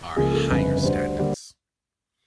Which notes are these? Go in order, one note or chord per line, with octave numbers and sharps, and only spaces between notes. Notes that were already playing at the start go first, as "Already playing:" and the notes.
C#2 C#3 F3 A#3 G#4
A4
G1 F2 C#3 B4
B4
D2 D3 G3 C5
D3 G3 A#3